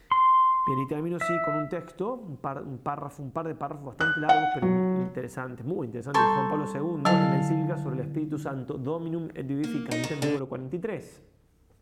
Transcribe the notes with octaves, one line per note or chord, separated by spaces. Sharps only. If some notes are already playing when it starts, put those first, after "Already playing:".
C6
E5
F#6
F#5
F#3
G3 A4 A#5 C6 C#6 G6
D3 F#3 E4 A4 F5 G#5
A#3
D#4
D#3
D3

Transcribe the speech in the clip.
Bien, y termino sí con un texto, un par, un par de párrafos bastante largos, pero interesantes, muy interesantes, de Juan Pablo II en la encíclica sobre el Espíritu Santo, Dominum et Vivificantem, número 43.